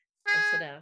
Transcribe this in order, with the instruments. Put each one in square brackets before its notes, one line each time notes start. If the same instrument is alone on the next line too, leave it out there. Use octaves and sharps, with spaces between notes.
[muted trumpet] G#4